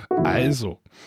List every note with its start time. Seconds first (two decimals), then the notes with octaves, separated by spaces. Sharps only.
0.11 F#4
0.17 D#2 C#3 E3 E4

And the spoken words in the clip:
Also,